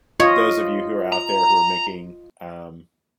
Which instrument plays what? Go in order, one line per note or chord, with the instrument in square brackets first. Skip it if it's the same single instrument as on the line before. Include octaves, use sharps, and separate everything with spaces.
[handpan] F4 D#5 [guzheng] C#5
[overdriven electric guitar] A#5